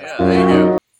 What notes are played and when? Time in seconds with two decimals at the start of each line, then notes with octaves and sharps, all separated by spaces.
0.19 F#2 F4
0.35 F#4
0.50 D#4